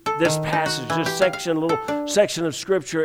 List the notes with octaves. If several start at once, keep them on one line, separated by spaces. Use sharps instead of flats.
A4
D#3
D#4
F#4
E3
G4
F5
F5
A4
D4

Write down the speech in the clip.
this passage, this section, little section of Scripture.